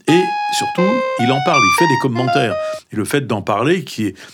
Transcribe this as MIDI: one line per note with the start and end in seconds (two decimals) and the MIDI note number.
0.08 0.71 80
0.78 1.17 72
1.19 1.52 78
1.54 1.76 86
1.78 2.02 82
2.15 2.25 65
2.27 2.44 77
2.50 2.75 75